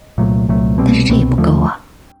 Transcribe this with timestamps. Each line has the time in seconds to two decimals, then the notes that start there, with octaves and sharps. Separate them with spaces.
0.18 C2 A#2 F#3 A3
0.48 C2 A#2 F#3 A3
0.78 C2 B2 G3 C4
1.09 C2 B2 G3 C4
1.38 D#2 D3 F3 A3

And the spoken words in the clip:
但是这也不够啊！